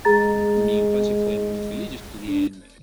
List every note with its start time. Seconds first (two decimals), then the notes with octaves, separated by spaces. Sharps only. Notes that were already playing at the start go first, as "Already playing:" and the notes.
0.05 G#3 G#4 A#5 A6
2.27 D4